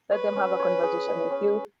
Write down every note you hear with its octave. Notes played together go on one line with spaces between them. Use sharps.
B4 C#5
C#4
C#5
G#4
G#4
C#4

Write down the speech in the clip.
Let them have a conversation with you.